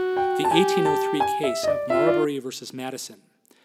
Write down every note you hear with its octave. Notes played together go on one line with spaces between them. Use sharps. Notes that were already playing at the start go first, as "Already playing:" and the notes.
Already playing: F#4
G5
A5
G4 G#5
A5
G#5
E5
D#5
D5
F4 E5
D5